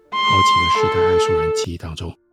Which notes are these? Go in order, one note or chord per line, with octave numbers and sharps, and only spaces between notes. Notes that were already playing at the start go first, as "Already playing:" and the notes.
C6
A4